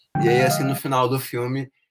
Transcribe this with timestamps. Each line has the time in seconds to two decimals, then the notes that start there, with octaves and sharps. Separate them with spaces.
0.15 D3 F3 G#3 G5
0.27 F#5
0.40 F5
0.51 D#5